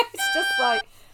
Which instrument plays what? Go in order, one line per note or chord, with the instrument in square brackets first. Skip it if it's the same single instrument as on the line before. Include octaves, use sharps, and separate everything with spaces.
[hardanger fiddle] G5